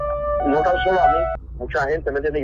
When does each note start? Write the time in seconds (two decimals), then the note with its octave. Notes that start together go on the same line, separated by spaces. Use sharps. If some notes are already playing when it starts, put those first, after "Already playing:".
Already playing: D5
0.40 F#5
0.72 F#5
1.04 E5